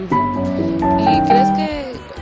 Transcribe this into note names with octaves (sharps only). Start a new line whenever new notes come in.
G1 B5
F#2
E3
F#2 A5
A5
D#3 G5
G3 G5